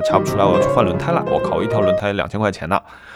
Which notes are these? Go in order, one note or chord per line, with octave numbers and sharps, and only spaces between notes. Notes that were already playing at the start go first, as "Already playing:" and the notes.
Already playing: D#5
D#3 G3
C3
D#3 G3
C5
C#3 C#5
F3 G#3
C#3
F3 G#3
A#2 C5
C5
G3 A#4
A#2 A#4
D#5
G3
D#5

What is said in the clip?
查不出来，我要去换轮胎了。我靠，一条轮胎两千块钱呢。